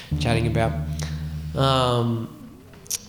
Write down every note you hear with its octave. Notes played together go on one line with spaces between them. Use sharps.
D#2 D3